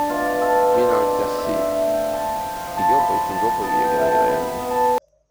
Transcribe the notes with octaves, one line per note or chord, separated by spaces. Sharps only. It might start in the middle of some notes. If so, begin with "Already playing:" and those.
Already playing: D4 D5
B2 F4
F4
B2 A4
D4 C5
D5
C4 D5
D3 E5
A3 F5
G5
C4
A5
F3 G5
F5
F3
A5
F3 B5
F3 A5
B3 A5
G5
C3
A5
B3 B5
B5
B3
A5